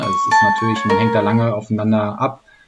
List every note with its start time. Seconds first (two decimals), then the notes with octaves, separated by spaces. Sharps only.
0.02 C#6
0.31 A5
0.58 C#6
0.76 C#5
0.90 A#4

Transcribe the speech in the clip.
Also es ist natürlich, man hängt da lange aufeinander ab,